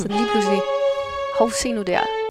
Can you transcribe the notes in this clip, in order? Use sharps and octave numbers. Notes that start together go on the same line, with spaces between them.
G#4
C#5
A4